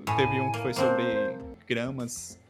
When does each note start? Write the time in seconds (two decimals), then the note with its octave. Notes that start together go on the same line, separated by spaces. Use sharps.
0.07 A2 G#5
0.54 A#3
0.76 A#3 C4 D4 C5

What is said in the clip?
Teve um que foi sobre gramas.